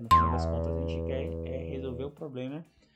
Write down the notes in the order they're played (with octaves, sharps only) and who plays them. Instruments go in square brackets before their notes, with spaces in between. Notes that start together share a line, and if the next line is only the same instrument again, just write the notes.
[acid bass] E2 [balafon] C6